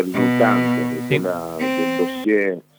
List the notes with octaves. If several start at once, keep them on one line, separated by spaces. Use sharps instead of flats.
B2
C4